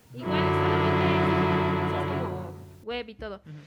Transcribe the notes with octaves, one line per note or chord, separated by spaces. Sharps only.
F#2 D3 F3 F#3 E4